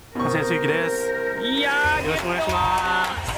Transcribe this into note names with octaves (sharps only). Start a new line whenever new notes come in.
C2 B2 A#4 C5 C#6